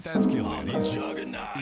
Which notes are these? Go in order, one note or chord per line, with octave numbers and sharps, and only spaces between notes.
G3 A3 B3 C4 D#4
G3 D#4 A#4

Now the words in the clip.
That's Killian. I'm the He's Juggernaut.